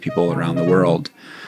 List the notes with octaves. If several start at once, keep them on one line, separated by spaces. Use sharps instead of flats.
D#5
C#3 E3
D#5
C#3 E3 C#5